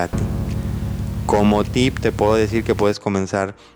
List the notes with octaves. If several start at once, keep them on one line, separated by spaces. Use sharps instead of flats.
G#1 C#2 F#2 A2